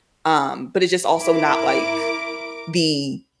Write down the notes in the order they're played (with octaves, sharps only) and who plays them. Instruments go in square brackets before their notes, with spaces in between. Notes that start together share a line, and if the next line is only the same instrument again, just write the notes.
[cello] E4 [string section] A#4 D6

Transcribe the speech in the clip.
Um, but it's just also not like the